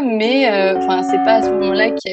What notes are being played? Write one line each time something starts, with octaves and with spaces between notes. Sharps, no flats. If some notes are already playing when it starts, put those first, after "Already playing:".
A4
C#4
A4
F#4
C#4 F#5
C#4
C#4 F#5
F#4
F#4 D5
C#4
A4 D5